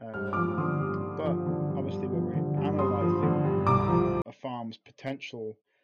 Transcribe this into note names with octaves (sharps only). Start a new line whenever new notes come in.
G2 F6
F3 D6 F6
D3 C6 D#6
G2
G2
F3
D3
G2
G2
F3
D3
G2
G2 C6 D#6
F3
D3
G2
C2 A#5 D6
F3